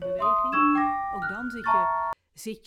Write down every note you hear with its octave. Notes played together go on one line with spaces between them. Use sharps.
C#5
E5 C6 D#6
D4 C#6 E6 G#6 E7
G5 D6 A#6
F6 F#6
E5 A5 A#5 C#6 F6 A6